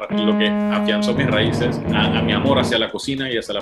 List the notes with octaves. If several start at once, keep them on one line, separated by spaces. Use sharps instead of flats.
G#3
G#1 B2
G#1 D#2 A#2 C#3
E2 G#2 E3 A#3
E2 G#2 A#3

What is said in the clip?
lo que afianzó mis raíces a, a, mi amor hacia la cocina y hacia la